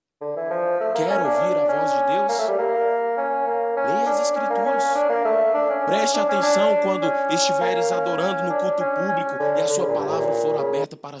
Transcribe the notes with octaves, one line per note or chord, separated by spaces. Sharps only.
D3
E3
F3
A3
A#3
C#4
D4
C#4
A#3
A3
G3
A#3
C#4
A#3
C#4
D4
C#4
A#3
C#4
D4
A#3
A3
D4
C#4
D4
C#4
D4
C#4
A#3
C#4
D4
C#4
C#4
D3
D3
C#3
A#2
G2
A2
A#2
C#3